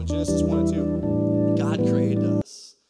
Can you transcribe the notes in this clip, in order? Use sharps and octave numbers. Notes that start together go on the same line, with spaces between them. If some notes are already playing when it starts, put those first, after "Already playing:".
Already playing: E2
D4
E2 E3 G3 D4
E4
D4
A2 E3 G3 D4
A2 E3 G3 B3
D4